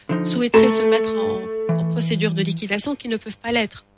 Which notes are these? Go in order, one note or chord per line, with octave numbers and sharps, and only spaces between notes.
D3 F3 D#4
A3 A5 A#5 C6
E3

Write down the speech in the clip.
souhaiteraient se mettre en, en procédure de liquidation, qui ne peuvent pas l'être.